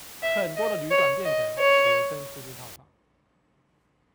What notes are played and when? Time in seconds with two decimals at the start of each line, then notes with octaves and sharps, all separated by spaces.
0.23 E5
0.57 D#5
0.91 C#5
1.25 D#5
1.60 C#5